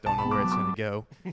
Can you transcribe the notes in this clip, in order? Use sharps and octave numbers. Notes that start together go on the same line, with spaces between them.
B1 A5
B5
B3
D6
F#3
D6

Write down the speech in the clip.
Don't know where it's going to go,